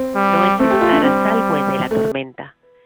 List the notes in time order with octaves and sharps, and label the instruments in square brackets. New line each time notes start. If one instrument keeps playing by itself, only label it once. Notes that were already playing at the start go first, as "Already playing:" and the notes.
Already playing: [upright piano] C4
[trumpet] G3
[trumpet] A3 [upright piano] C4
[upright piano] G4
F4
D4
[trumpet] G3 [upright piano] C4
[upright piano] A3